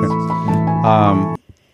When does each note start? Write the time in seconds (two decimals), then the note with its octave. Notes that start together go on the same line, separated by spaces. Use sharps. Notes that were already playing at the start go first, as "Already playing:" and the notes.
Already playing: A2 E3 A3 C#6 E6
0.10 B5
0.30 B5
0.48 A2 E3 A3 A5
0.67 G#5
0.86 A5
1.06 C#6